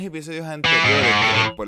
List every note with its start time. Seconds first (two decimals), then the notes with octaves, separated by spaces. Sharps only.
0.65 E3
0.84 G#2
1.03 G#2
1.22 A2
1.35 A2